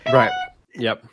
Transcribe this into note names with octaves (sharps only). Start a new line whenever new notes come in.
E5
B5
F#5